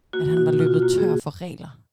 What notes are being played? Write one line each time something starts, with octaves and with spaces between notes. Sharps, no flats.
A#3 F#4
B2 F#4
B2 F4
F#4
F4
A#3 F#4
G#4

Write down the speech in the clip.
at han var løbet tør for regler.